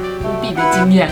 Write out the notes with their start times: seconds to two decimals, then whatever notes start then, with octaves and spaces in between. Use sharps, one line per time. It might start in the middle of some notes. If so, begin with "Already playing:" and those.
Already playing: F#3
0.23 A3
0.56 E4 B4 F#5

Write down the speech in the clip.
无比的惊艳。